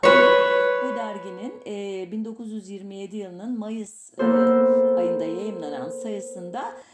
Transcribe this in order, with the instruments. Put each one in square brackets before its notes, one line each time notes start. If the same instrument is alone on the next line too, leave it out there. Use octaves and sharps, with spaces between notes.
[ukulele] B4 C#5
[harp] A#3 B3 A4 C5